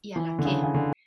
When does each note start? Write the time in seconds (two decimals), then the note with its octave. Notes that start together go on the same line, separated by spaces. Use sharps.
0.16 E3
0.39 D3
0.45 C#3
0.63 C#3
0.74 D3